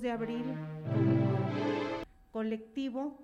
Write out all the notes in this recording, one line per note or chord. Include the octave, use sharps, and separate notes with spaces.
D#3
A2 C3 G3 E4
D4 E4 G#4 A4 C5